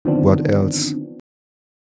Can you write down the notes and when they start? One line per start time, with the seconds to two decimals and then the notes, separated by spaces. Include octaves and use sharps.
0.05 D3 D#3 F3 B3 C4 D4